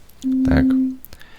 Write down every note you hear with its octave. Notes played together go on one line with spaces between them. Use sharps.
C4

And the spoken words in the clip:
Tak.